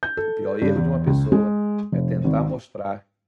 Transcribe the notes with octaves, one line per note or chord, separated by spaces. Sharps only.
G6
A4
G2
E2
C#2
G#3
F1
G#1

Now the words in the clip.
O pior erro de uma pessoa é tentar mostrar